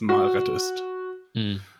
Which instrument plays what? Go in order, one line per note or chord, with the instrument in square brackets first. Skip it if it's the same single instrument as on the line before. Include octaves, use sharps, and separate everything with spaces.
[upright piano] F#4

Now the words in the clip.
Mal rettest. Hm.